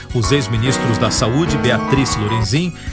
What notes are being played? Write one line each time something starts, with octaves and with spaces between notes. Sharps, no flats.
F#2 C#6
D#3 F#3 B3
E2
D#3 A3
C#6
D#2 B5
C#6
F#3 B5